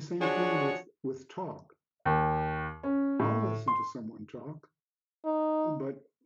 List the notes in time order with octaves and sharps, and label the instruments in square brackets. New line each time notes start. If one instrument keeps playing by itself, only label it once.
[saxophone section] F3 D4 F#4 G#4 C#5
[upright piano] D#2
C#4
A2
C6
[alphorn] D#4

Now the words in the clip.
same thing with with talk. I'll listen to someone talk, but